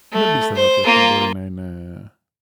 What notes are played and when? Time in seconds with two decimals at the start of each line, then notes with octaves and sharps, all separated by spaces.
0.12 A3
0.55 C5
0.85 A#3 F4